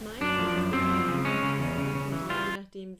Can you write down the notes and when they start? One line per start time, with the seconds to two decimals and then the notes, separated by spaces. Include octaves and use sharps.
0.21 F#2 D4
0.38 F3
0.56 F#2
0.73 F#2 C4
0.90 F3
1.08 C#3
1.25 G#3 C#4
1.43 C#3
1.60 E2
1.78 C#3
1.95 C#3
2.12 E3
2.29 G3 F4